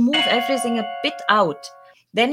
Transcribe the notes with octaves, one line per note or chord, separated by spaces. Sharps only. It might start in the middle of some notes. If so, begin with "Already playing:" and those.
C#5 F5 F#5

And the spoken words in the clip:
move everything a bit out, then